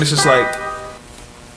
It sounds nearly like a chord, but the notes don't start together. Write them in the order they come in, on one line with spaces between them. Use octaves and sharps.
G4 B4 D#5